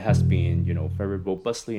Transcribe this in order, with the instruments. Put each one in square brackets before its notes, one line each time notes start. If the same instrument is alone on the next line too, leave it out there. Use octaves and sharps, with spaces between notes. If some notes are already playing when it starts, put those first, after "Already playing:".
[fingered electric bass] F#2 C3 F3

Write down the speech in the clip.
has been, you know, very robustly